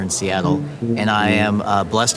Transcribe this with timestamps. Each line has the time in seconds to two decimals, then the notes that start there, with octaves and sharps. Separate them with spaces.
0.44 D3
0.82 A#2
1.19 G2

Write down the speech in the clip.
in Seattle. And I am uh, blessed